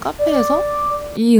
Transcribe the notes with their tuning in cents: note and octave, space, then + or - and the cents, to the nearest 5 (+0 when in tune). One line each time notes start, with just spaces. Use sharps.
D5 +0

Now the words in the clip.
카페에서 이